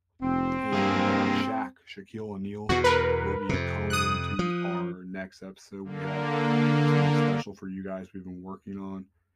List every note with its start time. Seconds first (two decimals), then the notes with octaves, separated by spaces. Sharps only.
0.22 F1 C4
0.73 G2 A#3 G#4
2.69 E2 B2 F#4
2.84 A#4 B4
3.49 F2 C3
3.90 D#6 F#6
4.39 F3
5.84 D3 A#3